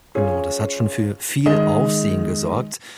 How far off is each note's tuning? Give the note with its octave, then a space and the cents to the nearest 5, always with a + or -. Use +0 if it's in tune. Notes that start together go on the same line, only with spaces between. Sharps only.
C#4 +0 F4 +0 G#4 +0
D#3 -20 G#3 -10 D#5 +15